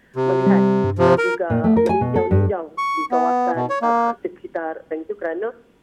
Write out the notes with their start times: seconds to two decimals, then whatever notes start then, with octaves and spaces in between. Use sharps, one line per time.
0.16 C3
0.47 G3
0.84 G2
0.99 C3 F3
1.18 A#4 A#5
1.50 A#2
1.64 A3
1.76 A#4
1.89 G#5
2.01 B2
2.16 A4
2.31 G2
2.78 C#6
3.11 B3
3.56 B2
3.70 C#5
3.82 A#3